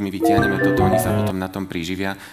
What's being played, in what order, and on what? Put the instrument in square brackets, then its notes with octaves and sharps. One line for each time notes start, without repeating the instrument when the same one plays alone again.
[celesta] E4 A#4 F5
[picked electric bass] C3 [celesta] D6 G6
[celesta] D4 B4 A6
[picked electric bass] D#1 G2 D3 [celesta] F#4 F#5
[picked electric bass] A#2 [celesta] C#5 E5
[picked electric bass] G#2 G#3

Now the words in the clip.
my vytiahneme toto, oni sa potom na tom priživia,